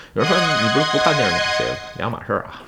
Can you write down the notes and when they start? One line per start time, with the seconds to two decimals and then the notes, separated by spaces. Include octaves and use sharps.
0.17 D#5 F#5 C6 D#6 F#6 G#6